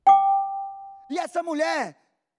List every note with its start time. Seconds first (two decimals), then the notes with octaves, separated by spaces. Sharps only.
0.07 G5 D6